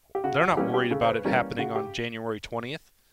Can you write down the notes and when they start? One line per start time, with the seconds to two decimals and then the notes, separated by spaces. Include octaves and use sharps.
0.15 G4
0.24 C#3 F#4
0.40 F#4
0.57 E3 G3 A#3 C#4 G4
0.74 G4
0.91 C#3 A4
1.01 C5
1.08 B4
1.25 E3 G3 A#3 C#4 A#4
1.58 C#3 F#4
1.76 G4